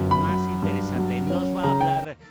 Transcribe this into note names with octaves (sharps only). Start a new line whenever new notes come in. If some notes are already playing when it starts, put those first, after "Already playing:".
Already playing: G1 F#2
B5
F#3
G2
F#3
C#4
C#3 A#5
G5